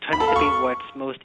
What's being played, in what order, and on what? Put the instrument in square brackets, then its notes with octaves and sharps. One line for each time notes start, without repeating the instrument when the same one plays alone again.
[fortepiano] B5
A4
F5
C#6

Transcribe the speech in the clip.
tends to be what's most